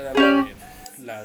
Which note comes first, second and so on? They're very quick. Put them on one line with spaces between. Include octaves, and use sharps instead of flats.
G#4 C#4 G4 D5